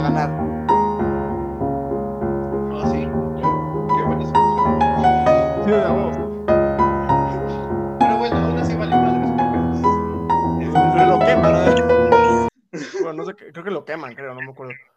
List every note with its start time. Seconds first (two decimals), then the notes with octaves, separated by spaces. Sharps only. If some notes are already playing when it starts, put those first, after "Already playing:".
Already playing: D#2 D#3
0.08 A#3
0.38 D#2
0.69 G#3 A#5
0.99 C#2
1.30 C#2
1.61 C#3
1.91 G#3
2.21 C#2
2.52 G#3
2.82 D#2
3.13 D#2
3.43 D#3 B5
3.74 G#3
3.89 B5
4.05 D#2
4.35 G#3 A#5
4.58 B5
4.65 D#2
4.81 G#5
4.96 D#2
5.04 F#5
5.26 C#3 D#5
5.57 G#3
5.72 E5
5.87 D#2
6.18 G#3
6.48 C#2 D#5
6.78 C#2 B5
7.09 C#3 A#5
7.40 G#3
7.70 C#2
8.01 A#3 G#5
8.32 E2
8.61 E2
8.92 B2 F#5
9.23 A#3
9.38 G#5
9.53 E2
9.84 G#3 B5
10.14 E2
10.30 A#5
10.44 E2
10.75 D#3 F#5
10.98 F#5
11.06 G#3
11.21 E5
11.36 E2
11.43 D#5
11.66 A#3 B4
11.89 B4
11.97 A#2
12.12 A#4
12.28 A#2